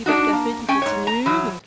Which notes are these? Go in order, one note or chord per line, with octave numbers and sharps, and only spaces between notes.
D4 D#4 F#4
A#3
C#4 G5 G#5
G#2 C#5
A#5
E3 F#3